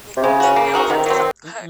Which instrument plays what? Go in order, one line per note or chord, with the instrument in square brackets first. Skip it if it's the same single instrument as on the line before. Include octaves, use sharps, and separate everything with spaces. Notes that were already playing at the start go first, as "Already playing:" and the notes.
[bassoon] C3
[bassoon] C#3 [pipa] G#3
[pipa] C#4 F#4
A#3
D#4 F#4 A#4
[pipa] C3 [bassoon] D#3
[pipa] F#3 C4